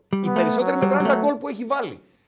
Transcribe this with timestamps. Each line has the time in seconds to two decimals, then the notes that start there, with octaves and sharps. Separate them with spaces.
0.13 G3
0.25 B3
0.36 A3
0.59 F#3
0.82 G3
1.00 G3
1.05 A3